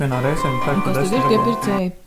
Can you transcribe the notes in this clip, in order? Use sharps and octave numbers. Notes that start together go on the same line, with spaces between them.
B2 G3 D4 B4
C5
C3 F#3 B3 D4 D5
F#3 A3 C4 E4 C5
C3 E3 G3 C4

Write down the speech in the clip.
vienā reizē viņi pērk. Kas tad 10 ir tie pircēji?